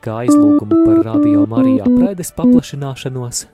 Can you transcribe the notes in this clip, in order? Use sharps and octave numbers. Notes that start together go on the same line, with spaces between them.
D4
E4
D4
C4
B3
B3